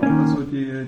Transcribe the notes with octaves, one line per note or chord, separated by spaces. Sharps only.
D#3 A#3 C#4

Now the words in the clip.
auch was so die